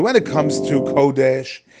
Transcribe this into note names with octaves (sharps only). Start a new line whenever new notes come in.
G1 F2 C3